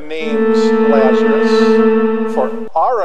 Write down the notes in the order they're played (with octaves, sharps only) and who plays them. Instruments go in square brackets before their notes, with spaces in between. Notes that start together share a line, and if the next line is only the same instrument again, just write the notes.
[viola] A3 A#3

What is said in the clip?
names Lazarus, for our